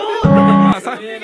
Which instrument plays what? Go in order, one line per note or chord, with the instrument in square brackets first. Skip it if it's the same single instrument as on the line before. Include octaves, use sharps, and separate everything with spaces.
[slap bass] E3 G3 C4 [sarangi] C#4